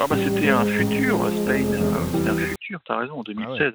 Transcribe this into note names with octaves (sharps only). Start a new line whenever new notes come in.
A1 G3
G#2 G#3
A1
F3
F1
E2
E3 G3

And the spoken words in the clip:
Ah bah c'était un futur, Spain. Ah oui, c'était un futur, t'as raison, en 2016.